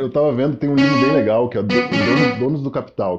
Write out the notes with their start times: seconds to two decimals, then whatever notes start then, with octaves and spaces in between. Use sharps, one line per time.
0.78 C#4
1.70 B3
1.93 C#4
2.00 D4
2.07 C#4
2.16 B3